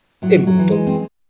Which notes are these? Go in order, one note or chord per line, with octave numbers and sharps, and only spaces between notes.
A2 F#3
F#3
E3
G#3
C4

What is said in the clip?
e muto,